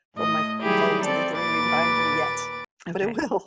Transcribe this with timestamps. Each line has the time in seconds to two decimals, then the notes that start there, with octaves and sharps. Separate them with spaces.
0.16 A2 D#5
0.62 D#3 F#3 G3 E4 G4 G#4
1.04 C4 A4 D5
1.34 D#2 A#2 B4 D6 A6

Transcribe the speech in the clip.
from my phone to the three ring binder yet, but it will.